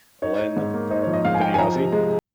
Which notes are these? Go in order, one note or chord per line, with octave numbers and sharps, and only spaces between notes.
D#4 C#5
D#4
G#2
A#3
D#4 C5
F3 C#5
D#5
G#2 F5
G#5
D#4 G5
G#5
F3 A#5
C3
G#3